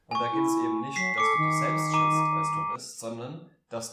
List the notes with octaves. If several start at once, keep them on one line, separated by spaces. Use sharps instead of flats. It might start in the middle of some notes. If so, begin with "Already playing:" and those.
G#5 C#6
E4
F#3 B6 C7
A4 D6 C#7
D#3
A#5 D6 D#7